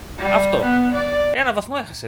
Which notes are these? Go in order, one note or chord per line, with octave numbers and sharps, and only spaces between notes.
G3
B3
D5